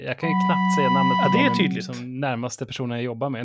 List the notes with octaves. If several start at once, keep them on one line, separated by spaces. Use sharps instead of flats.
F#3 B5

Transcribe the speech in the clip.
Jag kan ju knappt säga namnet Ja, på det är de tydligt. Liksom, närmaste personen jag jobbar med.